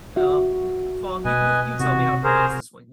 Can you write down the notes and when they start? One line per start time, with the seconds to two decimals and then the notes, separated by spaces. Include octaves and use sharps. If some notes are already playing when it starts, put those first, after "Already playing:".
0.16 F#4 E5
1.25 B2 B4 D#5 G#5
1.80 C3 F#4
2.24 G#4 A#4 C5